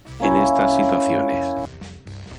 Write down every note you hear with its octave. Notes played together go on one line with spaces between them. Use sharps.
A#3 C#4 E4